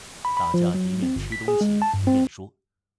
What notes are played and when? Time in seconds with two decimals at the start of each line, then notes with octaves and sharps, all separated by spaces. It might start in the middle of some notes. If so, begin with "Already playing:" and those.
0.25 B5
0.37 B5
0.54 F3
0.74 F#3
1.03 C4
1.16 G1
1.32 B6
1.48 G#4
1.61 G#3
1.82 A5
1.94 G2
2.07 C4